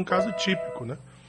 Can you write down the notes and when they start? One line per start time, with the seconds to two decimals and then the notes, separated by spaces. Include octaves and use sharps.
0.10 B4
0.14 D#5
0.19 E5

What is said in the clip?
um caso típico, né?